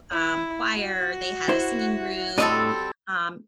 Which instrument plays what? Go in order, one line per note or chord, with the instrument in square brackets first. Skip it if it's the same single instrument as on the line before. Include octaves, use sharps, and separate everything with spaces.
[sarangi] E4
F#4
[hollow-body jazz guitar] E4 C5
[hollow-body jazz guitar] A2 D4 D#5 [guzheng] G3 C4 A4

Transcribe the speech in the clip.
um, choir they had a singing group um,